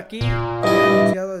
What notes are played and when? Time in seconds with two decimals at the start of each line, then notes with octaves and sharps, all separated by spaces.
0.21 A#2
0.63 G2 E4 D#5 E5